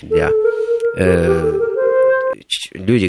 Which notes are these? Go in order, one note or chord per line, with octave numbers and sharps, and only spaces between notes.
A4
A4
A#4
A#4
G4
G4
A4
A#4
C5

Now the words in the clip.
для э, людей,